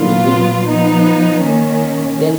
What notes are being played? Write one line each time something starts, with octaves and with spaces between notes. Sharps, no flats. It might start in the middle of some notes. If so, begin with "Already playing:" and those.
Already playing: A#2 F#3 B3 F4
F3 B3 D#4
D#3 A#3 C#4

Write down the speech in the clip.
masjid. Dan